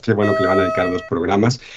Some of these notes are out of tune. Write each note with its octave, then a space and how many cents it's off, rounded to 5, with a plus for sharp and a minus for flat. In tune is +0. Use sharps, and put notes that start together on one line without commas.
E5 -45